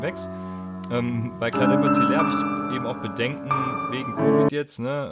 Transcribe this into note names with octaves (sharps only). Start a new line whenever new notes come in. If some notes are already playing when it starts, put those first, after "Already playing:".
Already playing: F#2 E4
C#3 G#3 D4 E6
E6
D6
D6
D3 A3 C#4 E4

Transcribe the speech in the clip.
Backs. Ähm, bei Clyde Edwards Hilaire habe ich eben auch Bedenken wegen Covid jetzt, ne?